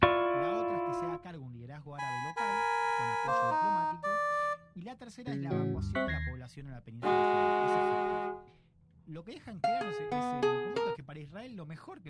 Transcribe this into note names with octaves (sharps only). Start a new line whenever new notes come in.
E4 F4 D5 C#6
G#5 B5
A#4 G#5 B5
A#3 C5
D#4
D5
C#3
A2 C#3 E3 C#4 F#4
D2 G2
C4 E5 C#6 F#6 B6
D#2 G#6 A#6 C7
G#3 F#4
F5
G#4
B3
G#4
A#4